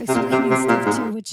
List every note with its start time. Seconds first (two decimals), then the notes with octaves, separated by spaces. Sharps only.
0.08 C3
0.14 A#2
0.32 C3
0.51 C3
0.68 A#2
0.86 G#2